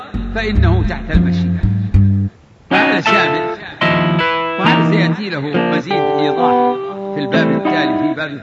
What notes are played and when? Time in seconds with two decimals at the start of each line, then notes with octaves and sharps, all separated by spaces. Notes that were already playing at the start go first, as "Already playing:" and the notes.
0.14 F#1
0.55 D2 G#2
0.80 D#1 A3
1.13 F#2 F3
1.63 G#2 F#3
1.94 G2
2.71 C#4 D#4 F#4 D#5 E5 G#5
3.06 F4 A4 E5 A5
3.81 D#2 F3 E4 D#5 E5 C6
4.19 E4 B4
4.64 E3 A#3 D#4 A#5
5.54 F3 A#3 D4
5.91 D3 G4
6.38 B3
6.91 G3
7.34 E3 A3 C4
7.65 D#4 E4 F#5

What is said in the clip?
فإنه تحت المشيئة. فهذا شامل. وهذا سيأتي له مزيد إيضاح. في الباب التالي في باب